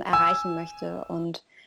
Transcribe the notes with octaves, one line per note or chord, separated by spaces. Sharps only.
G#5 E6